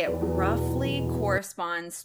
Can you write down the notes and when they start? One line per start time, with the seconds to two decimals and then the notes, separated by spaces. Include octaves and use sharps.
0.06 E2 B4 D5
0.22 E2
0.37 B2
0.53 B3
0.69 E2
0.84 E2
0.99 B2
1.15 B3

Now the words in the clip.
it roughly corresponds